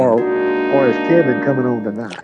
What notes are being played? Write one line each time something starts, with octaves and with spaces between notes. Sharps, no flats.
C#2 A#3 D4 D#4 F#4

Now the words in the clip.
Or, or is Kevin coming on tonight?